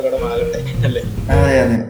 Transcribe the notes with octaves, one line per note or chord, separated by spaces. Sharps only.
F3 A#4
F3
C3
A#2
G#2
G#2
F2 A#4
F2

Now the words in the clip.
പടമാകട്ടെ അല്ലേ? അതെ അതെ.